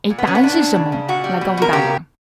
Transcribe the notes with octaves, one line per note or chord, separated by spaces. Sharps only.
A#2
B3
F#3 C#4
B3
A#2 D4
A#2
C#3
C#3
A#2 F#4
G3
B2
B2 A#4
C#3 G4